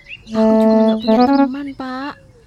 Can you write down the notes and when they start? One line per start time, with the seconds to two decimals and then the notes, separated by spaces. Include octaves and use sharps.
0.29 A3
1.07 A3
1.17 B3
1.27 C#4
1.37 C#4